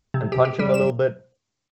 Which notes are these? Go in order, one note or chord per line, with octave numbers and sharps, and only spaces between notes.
C3
G4
G4
G3
E7